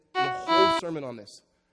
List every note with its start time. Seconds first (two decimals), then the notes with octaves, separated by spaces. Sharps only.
0.15 F#4
0.48 E4